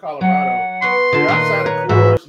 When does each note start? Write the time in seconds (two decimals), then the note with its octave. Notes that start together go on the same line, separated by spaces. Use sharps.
0.21 F#3 F#5
0.82 B3 F#4 C6
1.13 D3 F4 D#5 A5
1.28 A#2 D#3 A#3 B4 D#5
1.66 A#4 C#5
1.89 G#2 E3 F#4 E5